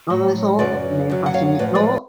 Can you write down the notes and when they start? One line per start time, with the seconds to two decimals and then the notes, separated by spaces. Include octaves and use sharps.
0.10 A2 F#3
0.59 F#2 C#3 F#3 B4 D5
1.10 F#2 C#3 F#3
1.26 F#5
1.34 C#5 F5
1.59 A2 F3 B4 D5
1.75 B4 D5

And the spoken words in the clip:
Todo eso me facilitó